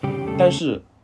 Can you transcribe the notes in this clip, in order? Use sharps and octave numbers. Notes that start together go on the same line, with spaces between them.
C#3 G3 G4
E2
A3 A4
C#3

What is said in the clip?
但是，